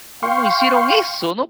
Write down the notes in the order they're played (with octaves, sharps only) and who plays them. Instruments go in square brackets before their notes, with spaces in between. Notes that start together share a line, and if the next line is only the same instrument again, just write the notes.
[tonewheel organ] F5 G5 C6 C#6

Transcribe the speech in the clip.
¿Cómo hicieron eso, no?